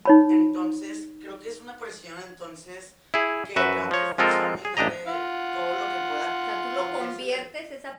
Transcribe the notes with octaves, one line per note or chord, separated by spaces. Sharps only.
D#4 C#5 B5
E4 G#4
F#2 F#4 B4 E5
F3 C#5
F3 G#3 C4 F4 A4 A#4
G#4
A1 D4 G4 D#5 A#5
F4 F#5